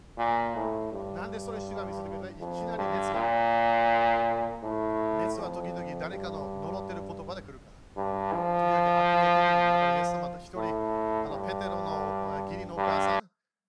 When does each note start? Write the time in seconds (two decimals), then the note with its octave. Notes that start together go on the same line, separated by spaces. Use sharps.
0.18 A#2
0.55 A2
0.92 G2
2.40 F2
2.78 G2
3.14 A#2
4.63 A2
5.37 F2
6.11 G2
7.97 G2
8.33 F3
10.56 A2
11.30 G2
12.78 G2